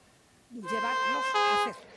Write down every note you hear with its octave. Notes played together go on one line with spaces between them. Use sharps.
C5
G#4